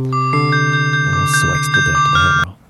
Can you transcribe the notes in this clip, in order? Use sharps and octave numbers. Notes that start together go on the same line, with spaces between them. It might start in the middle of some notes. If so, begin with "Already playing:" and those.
Already playing: C3
D6
D3 C7
G6
G6
G6
D6
G6
C7
G6
D6
F6